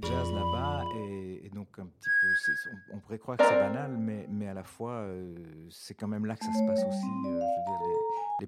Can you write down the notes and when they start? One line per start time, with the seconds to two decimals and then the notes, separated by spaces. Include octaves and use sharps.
0.03 F2 F4 G#4 D5 B5
2.04 G#6
3.39 C4 A#4 D5 A#5
6.41 A3
6.55 C#5
6.78 G3
7.03 C4
7.24 D5
7.41 F5
7.67 A#5
7.80 A4
7.94 A#5
8.17 G#5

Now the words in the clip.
jazz là-bas est, donc un petit peu. On, pourrait croire que c'est banal, mais, mais à la fois euh, c'est quand même là que ça se passe aussi. Euh, je veux dire, les, les